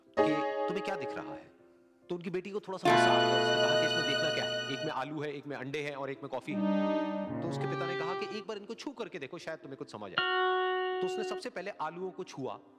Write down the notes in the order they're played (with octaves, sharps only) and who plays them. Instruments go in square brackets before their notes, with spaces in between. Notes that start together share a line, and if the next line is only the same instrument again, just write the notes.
[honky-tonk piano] D#4 G#4 C#5 D#5
[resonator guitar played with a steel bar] B2 A3 F4 [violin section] D#5 F#6
[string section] G3 D4 D#4
A#2 C#3
G4
[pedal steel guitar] F#4 F6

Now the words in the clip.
कि, तुम्हें क्या दिख रहा है? तो उनकी बेटी को थोड़ा सा गुस्सा आ गया। उसने कहा कि, इसमें देखना क्या है? एक में आलू है, एक में अंडे हैं और एक में कॉफ़ी है। तो उसके पिता ने कहा कि एक बार इनको छू करके देखो, शायद तुम्हें कुछ समझ आए। तो उसने सबसे पहले आलूओं को छुआ।